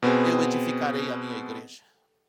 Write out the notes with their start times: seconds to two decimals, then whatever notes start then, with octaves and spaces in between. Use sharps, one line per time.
0.02 B2 B3 C4 G#4